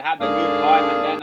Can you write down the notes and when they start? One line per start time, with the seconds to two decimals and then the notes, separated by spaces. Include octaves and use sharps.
0.21 G#2 A#3 D4 G#4 A4 F5